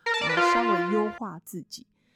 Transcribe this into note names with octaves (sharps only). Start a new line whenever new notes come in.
A#4
A5
D5
B4
F4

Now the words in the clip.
啊稍微优化自己。